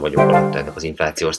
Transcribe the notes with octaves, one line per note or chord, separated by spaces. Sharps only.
D3 G3 D4 G4 C5 E5 G5
F5 A5